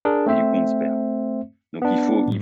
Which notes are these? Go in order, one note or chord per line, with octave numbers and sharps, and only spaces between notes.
D4 G#4 A#4
A3 C4 C5 E5
B3 D4